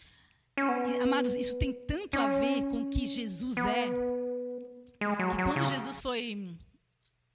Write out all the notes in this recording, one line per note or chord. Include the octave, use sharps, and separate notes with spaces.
C#4
B3
C#4
B3
G#3
F#3
F#3
C#3